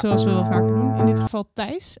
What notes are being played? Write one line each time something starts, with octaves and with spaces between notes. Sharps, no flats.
A2
A2
A2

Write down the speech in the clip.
zoals we wel vaker doen. In dit geval Thijs.